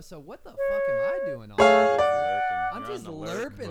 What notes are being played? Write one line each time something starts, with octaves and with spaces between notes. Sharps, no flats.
C#5
A3 G#4 C#5 F5
D5 F#5